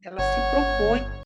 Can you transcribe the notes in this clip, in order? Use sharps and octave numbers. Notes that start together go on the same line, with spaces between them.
G1 C#5 F#5